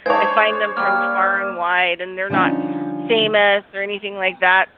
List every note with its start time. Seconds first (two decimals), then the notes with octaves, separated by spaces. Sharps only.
0.06 G#3 D4 C5 C#5 G#6
0.77 G3 A#3 F6
2.30 D3 F3 G3 C#4 D#4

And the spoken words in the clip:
I find them from far and wide, and they're not famous or anything like that.